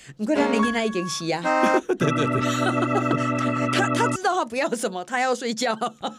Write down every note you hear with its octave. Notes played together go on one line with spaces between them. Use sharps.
G#3 A#3 C#4
C#6 G#6
C4 D#4 C5
B2 D4 E5